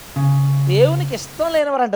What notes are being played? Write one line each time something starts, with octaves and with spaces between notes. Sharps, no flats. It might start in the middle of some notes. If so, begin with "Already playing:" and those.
C#3